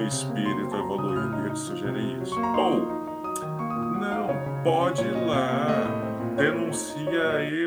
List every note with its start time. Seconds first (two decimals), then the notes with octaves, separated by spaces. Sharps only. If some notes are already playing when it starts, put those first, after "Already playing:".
Already playing: C#3
0.11 C3
0.29 A#3
0.46 F#3 C6
0.63 C4
0.72 A5
0.81 F#3 A#5
0.98 C#3 D#6
1.08 D#6
1.16 A2 F6
1.33 D#4
1.50 D#4
1.67 F3
1.85 C3
2.03 C3
2.20 F#3
2.32 A#3 C#6
2.43 A#5
2.54 D#4 C6
2.72 F3
2.90 D#4
3.07 D#4
3.24 F#3 D#6
3.42 D#3
3.59 A#3 C#6
3.70 D#6
3.76 A#2
3.83 D#6
3.94 F#3 F#5
4.11 D#4 F5
4.28 C#3 C#5
4.46 C#3
4.64 C3
4.81 C#4
4.98 A#2 C#5
5.15 A#2 D#5
5.33 C3 F5
5.51 A#3
5.68 A3 D#5
5.85 A2
6.02 C4
6.20 A#2
6.37 C4 C#5
6.55 A3
6.72 D#4
6.90 D#4
7.07 F#3 C#5
7.18 D#5
7.24 A#2
7.30 D#5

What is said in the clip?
espírito evoluído ia te sugerir isso. Ou, não, pode ir lá, denuncia aí